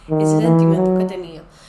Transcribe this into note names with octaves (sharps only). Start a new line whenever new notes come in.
D#3
E3
F#3